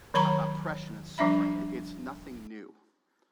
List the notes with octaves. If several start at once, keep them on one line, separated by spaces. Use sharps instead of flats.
D#3 F#3 C#5 A#5 B5 C#6
F3 G3 D4 E5 B5